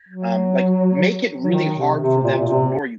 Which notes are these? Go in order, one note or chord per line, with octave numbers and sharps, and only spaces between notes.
F#3
F#3
D#3
C3
C3
A#2
A#2
C3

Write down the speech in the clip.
Um, like make it really hard for them to ignore you.